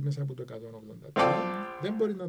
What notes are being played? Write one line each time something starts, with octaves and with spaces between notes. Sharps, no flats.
A#1 C4 F4 A4 D5 G5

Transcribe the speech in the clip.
μέσα από το 183, δεν μπορεί να